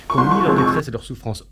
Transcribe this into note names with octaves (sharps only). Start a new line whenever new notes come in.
C#6
C2 C6
C#6
C3 F3 G#3
C#6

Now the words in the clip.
Qu'on nie leur détresse et leur souffrance.